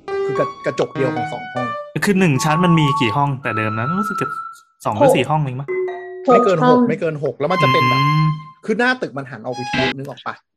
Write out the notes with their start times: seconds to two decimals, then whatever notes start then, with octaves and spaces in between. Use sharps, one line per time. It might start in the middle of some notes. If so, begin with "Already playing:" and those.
0.08 G4
0.35 C#6
0.95 D#3
1.17 F#5
1.56 D5
2.15 E4
2.36 A5 C#6
3.44 E6 F6
5.68 F#4
5.88 F5
6.29 D#6
7.50 C6
9.51 G#5
9.74 B3 E4 C5 E5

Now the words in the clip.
คือกระกระจกเดียวของสองห้องคือหนึ่งชั้นมันมีกี่ห้องแต่เดิมนั้นรู้สึกจะสองหรือสี่ห้องเองมั้งไม่เกินหห้อกงไม่เกินหกแล้วมันจะเป็นแบบอืมคือหน้าตึกมันหันออกวิทยุนึกออกปะ